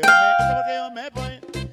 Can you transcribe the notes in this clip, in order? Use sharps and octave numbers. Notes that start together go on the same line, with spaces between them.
F5 G5